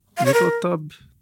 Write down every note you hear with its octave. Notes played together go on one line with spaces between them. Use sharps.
F5
C#5
A#4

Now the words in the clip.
nyitottabb,